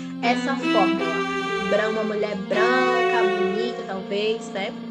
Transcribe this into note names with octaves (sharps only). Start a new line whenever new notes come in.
B3
E4
G4
F#4